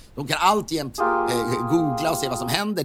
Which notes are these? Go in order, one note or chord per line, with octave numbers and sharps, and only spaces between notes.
A#3 F4 G4 G#4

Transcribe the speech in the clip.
De kan alltjämt eh, googla och se vad som händer.